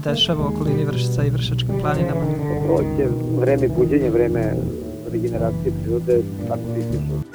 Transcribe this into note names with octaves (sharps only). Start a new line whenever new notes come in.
A#3
F1 A3
D#2 G#3
B2 G3
B2
B1
B1
E1 G3
F#3
C#3 F3
E3
D3 D#3
D3
G1
D3
C#2 D#3
B2
B2
C#2
E3
F1 D#3
F2
E1
D#2
A2
A#1
F#1 E3
F#1
A1
G2
A#2
A#2
D2